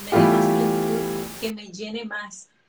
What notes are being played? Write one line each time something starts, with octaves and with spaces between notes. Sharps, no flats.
E3 G3 A3 B3 F4 G4